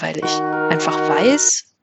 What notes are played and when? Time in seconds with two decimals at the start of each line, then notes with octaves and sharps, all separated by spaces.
0.22 D#3 F#4
0.53 A#4
0.81 F#4
1.10 A#4